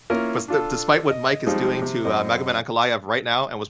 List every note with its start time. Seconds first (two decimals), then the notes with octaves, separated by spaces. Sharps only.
0.10 A#3 C#4 E4 F4 A#4
0.48 D4 F4 A4
1.10 D#5
1.46 F3 G3 G#3 C4 D#4 F4
1.82 C3
2.05 F#2 C4 D#5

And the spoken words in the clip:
But st- despite what Mike is doing to uh, Magomed Ankalaev right now, and was